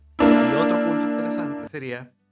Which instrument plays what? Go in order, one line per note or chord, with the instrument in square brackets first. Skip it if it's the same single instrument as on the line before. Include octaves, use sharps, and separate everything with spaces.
[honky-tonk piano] A#3 D4 E4